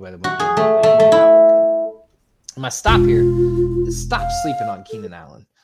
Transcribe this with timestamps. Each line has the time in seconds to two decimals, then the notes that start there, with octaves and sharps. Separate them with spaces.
0.24 F#4
0.40 G#4
0.57 A3
0.83 A3
1.00 A3
1.12 E4
2.87 E1 D4 F4
4.19 F5
4.90 A4